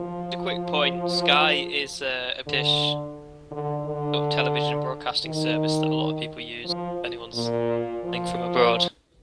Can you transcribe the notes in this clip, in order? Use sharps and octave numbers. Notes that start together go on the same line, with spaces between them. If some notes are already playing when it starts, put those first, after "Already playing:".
Already playing: F3
D3
D3
D3
D#3
F3
A#2
F3